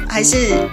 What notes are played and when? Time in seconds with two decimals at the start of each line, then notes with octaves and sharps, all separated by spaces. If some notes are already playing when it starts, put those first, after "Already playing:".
0.16 D3
0.49 G3 D4 F4